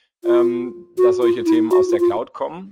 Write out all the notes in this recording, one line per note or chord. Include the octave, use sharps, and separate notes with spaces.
F4
F#4
F4
E4
F#4
F4
F4